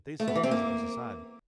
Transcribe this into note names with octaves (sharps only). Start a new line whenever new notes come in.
A3
B3
E3
C4
A#3